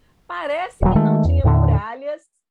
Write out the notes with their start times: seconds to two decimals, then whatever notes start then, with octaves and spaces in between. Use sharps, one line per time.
0.82 D#1 F#3
0.95 D#3 G#3 A3
1.25 E2
1.44 D#2 A2 D3